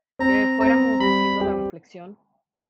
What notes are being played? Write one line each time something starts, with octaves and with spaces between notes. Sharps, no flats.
C4 A#5
C4 A#5
G3 B5
G4